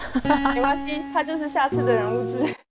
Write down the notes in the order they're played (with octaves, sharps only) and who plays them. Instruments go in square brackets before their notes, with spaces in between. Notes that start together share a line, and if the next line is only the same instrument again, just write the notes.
[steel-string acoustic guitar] C#4
[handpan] A#2 A#3 F#4